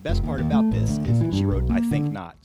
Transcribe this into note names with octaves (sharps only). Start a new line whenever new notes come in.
F1
D#2
D#2
A3
A1
D2
A#2
E3
G2
B1
A#3
D3